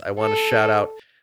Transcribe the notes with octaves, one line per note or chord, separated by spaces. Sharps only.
A4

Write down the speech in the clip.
I want to shout out